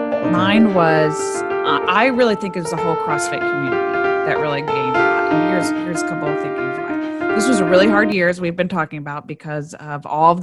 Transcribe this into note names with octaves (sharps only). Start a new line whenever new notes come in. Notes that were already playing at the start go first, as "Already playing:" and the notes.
Already playing: A#3 D4
D4
D#4
G4
A4
G4
A4
G4
F4
G4
A#4
A4
A4
A#4
A4
F4
F4
F4
G4
F4
G4
A#4
A4
F4
G4
D#4
D#4
F4
G4
F4
F4
D#4
F4
G4
F4
D#4
F4
D#4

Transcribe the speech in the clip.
okay. Mine was uh, I really think it was the whole CrossFit community that really gained a lot. And here's here's a couple of thinkings why. This was a really hard year, as we've been talking about, because of all of